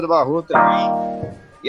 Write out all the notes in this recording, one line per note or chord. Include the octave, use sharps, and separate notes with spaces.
D#3 G3 A#3 F4 D#5